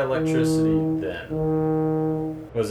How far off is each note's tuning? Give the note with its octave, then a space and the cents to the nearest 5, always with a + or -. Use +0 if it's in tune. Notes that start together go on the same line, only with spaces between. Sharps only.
D#3 +35
D#3 +15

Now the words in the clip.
electricity then? Was